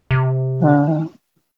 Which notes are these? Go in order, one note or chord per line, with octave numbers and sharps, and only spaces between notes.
C3